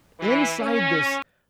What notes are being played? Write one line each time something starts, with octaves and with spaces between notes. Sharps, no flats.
E3
C#4